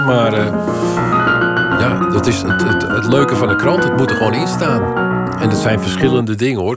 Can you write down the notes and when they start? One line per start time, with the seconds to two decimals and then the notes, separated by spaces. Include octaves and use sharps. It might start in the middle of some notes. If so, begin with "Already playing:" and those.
Already playing: C#4 F6
0.09 C#3
0.23 G#3
0.38 F2
0.53 G#3
0.67 A#2
0.82 F3
0.97 B1
1.12 G#3 D#6
1.20 F#6
1.27 A#2 F6
1.41 F3 F#6
1.56 B1 F#6
1.71 F#1 F6
1.86 F#2
2.01 F3 D#6
2.15 F#1
2.31 F#1
2.44 F#2
2.50 F#6
2.60 F3
2.69 F#6
2.74 F#1
2.90 G#2 F6
3.05 F3
3.19 B3 D#6
3.34 G#2
3.48 G#2 F6
3.63 F3
3.78 B3 F#6
3.93 G#2
4.07 A#3 G#6
4.22 B2
4.37 F#3
4.52 B1
4.67 A#3
4.82 B2
4.97 F#3 F6
5.11 B1
5.26 F#2
5.41 D#3
5.55 G#3
5.71 F#2
5.86 F#2
6.01 D#3